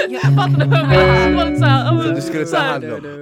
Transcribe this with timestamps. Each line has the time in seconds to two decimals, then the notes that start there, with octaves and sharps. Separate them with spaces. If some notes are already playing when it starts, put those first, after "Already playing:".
Already playing: F#4
0.23 C#3
0.57 C#3
0.90 C#2 F#3
1.24 D4
1.58 B2
1.91 E4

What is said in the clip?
jag... Fattar du vad jag menar? Det var lite såhär, Så du skulle ta hand om.